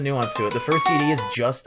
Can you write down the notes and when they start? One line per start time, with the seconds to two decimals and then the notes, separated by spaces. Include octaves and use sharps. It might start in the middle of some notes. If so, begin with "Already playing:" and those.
0.22 D#5
0.35 C5
0.51 B4
0.72 C#6
0.86 F#4
0.99 A5
1.18 B4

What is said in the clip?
nuance to it. The first CD is just